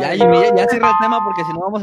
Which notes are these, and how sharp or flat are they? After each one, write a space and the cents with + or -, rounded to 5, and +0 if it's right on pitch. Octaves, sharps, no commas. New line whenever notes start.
A#4 +45 F5 +15
A5 +0 C6 +5 D#6 +5